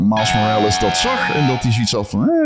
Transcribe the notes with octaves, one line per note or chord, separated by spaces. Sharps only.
F#5 G#5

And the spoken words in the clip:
Miles Morales dat zag. En dat hij zoiets had van,